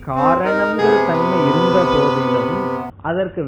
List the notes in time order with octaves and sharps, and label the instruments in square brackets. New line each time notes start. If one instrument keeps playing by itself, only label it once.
[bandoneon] C4
D#4 A#4
[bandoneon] C3 B3 [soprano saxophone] G#4
[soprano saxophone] B4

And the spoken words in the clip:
காரணம்ங்கிற தன்மை இருந்த போதிலும் அதற்கு